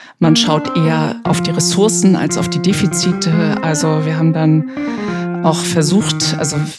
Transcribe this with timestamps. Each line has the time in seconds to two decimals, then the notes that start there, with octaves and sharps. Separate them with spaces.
0.23 A#3
0.44 D4
0.64 C4
0.85 A#3
1.26 F3
2.29 F3
2.70 D#3
2.91 F3
3.03 F3
3.12 G3
3.33 G#3
3.53 C4
3.67 D4
3.81 C4
4.77 D4
4.87 A#3
4.98 G#3
5.08 F3
6.01 D#3
6.21 D#3
6.41 D#3
6.52 D#3